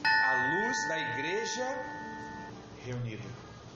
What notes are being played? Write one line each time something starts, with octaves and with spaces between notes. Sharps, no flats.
A5 F#6 A6 A#6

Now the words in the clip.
a luz da igreja reunida.